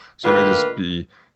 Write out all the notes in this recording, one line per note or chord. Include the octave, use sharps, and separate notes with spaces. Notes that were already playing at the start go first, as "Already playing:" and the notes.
D2 A#2 D#3 A#3 F4 B4